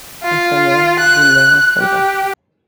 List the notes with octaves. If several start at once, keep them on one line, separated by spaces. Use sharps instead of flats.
F4
F#6
G4